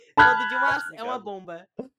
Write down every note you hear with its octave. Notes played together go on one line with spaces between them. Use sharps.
A5 B5 F6 F#6 G#6